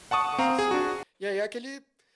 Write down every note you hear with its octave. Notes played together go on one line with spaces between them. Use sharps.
F#5 A5 C#6 D#6
C4 F5 A#5
G#4
D4 F#4